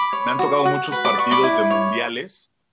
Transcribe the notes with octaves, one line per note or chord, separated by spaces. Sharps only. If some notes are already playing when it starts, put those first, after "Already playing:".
Already playing: B5 D6
C#5
F#4
F#4
B4
D6
D5 C#6
B5 D6
E4
C#5